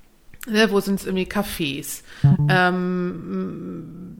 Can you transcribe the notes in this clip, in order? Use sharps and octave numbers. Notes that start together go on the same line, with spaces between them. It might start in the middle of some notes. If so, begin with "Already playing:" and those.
C#3
F#3
D3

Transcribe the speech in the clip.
ne, wo sind es irgendwie Cafés, ähm,